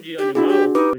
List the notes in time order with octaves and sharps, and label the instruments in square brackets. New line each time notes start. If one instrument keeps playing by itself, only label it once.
[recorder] G4
[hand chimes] D4 F#4 G#4 [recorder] E4
[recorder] G4
[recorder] D#4 [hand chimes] G4 B4 D6